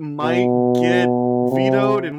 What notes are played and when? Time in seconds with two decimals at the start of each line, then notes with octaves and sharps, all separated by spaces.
0.22 B2
1.51 C3